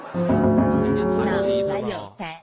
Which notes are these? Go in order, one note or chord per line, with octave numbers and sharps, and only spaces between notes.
F3
D2
D2
D2
C#3
C#3
F#3
A3
G3
G3